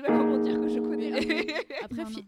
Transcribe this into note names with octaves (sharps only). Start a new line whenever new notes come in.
A#3 D#4 G#4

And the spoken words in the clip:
pas comment dire que je connais. Après, Non, fi- non.